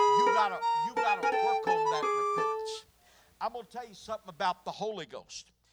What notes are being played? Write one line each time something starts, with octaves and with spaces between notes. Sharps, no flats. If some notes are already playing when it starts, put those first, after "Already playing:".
Already playing: G#4 B5
A#4
A#5
A#4 A5
G#5
A#4 G#5
A4 G5
A4 G#5
A5
B5
C6
G#4 D6
A4